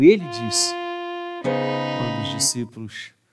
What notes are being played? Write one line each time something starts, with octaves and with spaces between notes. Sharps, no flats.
F4
C#3 B3 D#4 C5 B5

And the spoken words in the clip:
ele disse, quando os discípulos